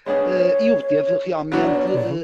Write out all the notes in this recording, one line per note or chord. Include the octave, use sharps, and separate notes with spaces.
G#3 B3 D4 G#4 C#5
F#3 B3 D4 F#4 C#5
D5
C#5
D5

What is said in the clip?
Uh, e obteve realmente uhum.